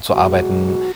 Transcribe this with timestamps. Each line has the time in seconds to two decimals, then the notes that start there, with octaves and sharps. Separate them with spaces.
0.14 B1 B2 G#3 F#4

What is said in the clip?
zu arbeiten,